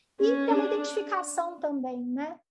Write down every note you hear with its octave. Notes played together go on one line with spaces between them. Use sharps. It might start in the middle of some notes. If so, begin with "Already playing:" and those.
C#4
D4